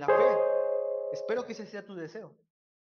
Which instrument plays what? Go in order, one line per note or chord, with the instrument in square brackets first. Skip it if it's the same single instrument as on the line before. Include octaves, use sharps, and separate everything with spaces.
[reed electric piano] G#4 C5 C#5 D#5